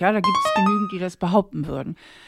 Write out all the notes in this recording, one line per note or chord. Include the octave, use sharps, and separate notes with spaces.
C6
C#6
D#5
A5
D#6